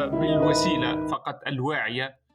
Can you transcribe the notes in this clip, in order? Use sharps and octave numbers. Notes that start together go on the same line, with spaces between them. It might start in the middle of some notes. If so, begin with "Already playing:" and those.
Already playing: C#2
D#3 E4
D#5
G#2
B4